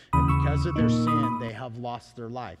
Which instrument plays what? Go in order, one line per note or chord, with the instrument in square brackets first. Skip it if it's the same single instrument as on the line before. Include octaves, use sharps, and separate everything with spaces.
[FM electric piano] D#2 C#3 E3 B5 D#6
C#6 E6
A#2 A#3 D#4
B5 D#6
B5 D#6